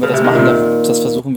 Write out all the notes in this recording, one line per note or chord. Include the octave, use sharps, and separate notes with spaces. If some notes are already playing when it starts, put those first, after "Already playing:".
C#3
C3
D#3
A#2